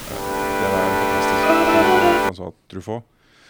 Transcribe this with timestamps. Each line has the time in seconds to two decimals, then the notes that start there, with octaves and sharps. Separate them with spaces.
0.13 A3 D4 G4 B4
1.43 D#5
1.50 E4 E5
1.67 E4 E5
1.84 F#4 F#5
2.01 F4 F5